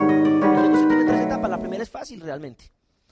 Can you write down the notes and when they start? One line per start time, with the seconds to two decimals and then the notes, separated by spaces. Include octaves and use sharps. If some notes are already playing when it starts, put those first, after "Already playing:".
Already playing: G#2 D#3 G3 B3 C#5
0.09 D#5
0.25 D5
0.41 G#2 D#3 G3 B3 C#5
0.57 C5
0.74 B4
0.90 A#4
1.06 B2 F#3 A3 C4